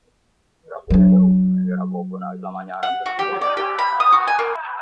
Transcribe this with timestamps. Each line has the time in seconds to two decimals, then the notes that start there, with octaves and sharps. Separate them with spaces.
0.90 F#3 D4
2.83 F#5
3.06 F#4
3.19 G4
3.41 D5
3.57 G4
3.79 B5
4.00 D#6
4.12 F#4
4.27 G#5
4.39 A#3